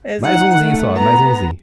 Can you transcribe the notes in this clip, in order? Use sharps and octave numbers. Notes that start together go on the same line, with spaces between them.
D#4 F#5
A3
B3 A#5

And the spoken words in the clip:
Exato. Mais umzinho só, mais umzinho.